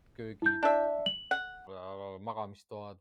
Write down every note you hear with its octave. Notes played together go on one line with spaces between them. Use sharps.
E4 G6
D4 E5
F#7
F#5